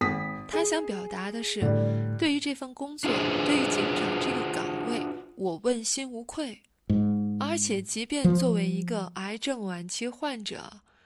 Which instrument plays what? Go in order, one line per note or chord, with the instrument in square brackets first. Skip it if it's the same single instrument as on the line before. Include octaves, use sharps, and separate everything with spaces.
[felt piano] G#1 D#6 B6
G#4
[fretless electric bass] A2 [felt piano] D3 G3
[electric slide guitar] D4 F4 F#4 G#4 B4 C5
[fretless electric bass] G#2
F3